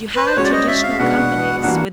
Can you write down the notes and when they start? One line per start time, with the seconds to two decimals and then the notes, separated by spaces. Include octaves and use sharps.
0.16 B4
0.26 C5
0.36 G#3 C#4 F#4 C#5
0.45 D5
0.52 D#5
0.68 E5
0.83 F5
0.99 B2 G#3 B3 D4 F#5
1.63 E3 G3 A#3 D4 F#4 F#5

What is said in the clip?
you have traditional companies with